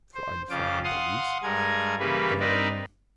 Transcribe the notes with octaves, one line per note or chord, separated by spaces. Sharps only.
C5
F2 C#3 F4 D6
F5 F#5 C6 D#6
G2 G#3 G#4 A#4 G#6
C#3 E3 G3 A#3 B4
C4 D#4 A#4 B4 D5